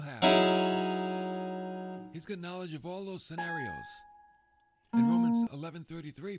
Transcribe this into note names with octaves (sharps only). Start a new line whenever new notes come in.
F#3 C#4 D#4 E4 G#4 E5
G#5
A#3